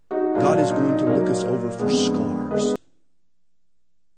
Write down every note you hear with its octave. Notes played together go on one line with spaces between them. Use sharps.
D#4 F#4
A#2 F#3 A#3 D4 F4
D4
D#4
D#4
A#2 F#3 A#3 A#4 D5
F2 D3 G#3 B3
D3 G#3 B3 B4 D#5